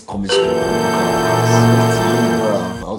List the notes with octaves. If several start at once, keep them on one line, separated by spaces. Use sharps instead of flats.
F#2 A#2 E3 G4 A4 B4 G6